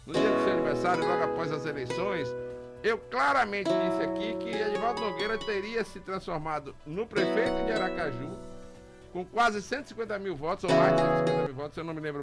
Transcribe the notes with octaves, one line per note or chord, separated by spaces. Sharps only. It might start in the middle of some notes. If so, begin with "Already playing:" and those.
B2 G#3 C#4 E4 F#4
B4
G#4
B4
F#3 E4
G#4
C#5
B5
C#6
B5
F#3 B3 E4 B5
F#5
E5
C#3 E3 B3 E4 F#4
G#4
G#4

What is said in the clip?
No dia do seu aniversário, logo após as eleições, eu claramente disse aqui que Edvaldo Nogueira teria se transformado no prefeito de Aracaju, com quase 150 mil votos, ou mais de 150 mil votos, eu não me lembro